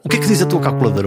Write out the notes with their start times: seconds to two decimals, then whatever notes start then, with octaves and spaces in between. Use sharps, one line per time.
0.09 D3
0.26 C#3
0.43 D3
0.59 C#3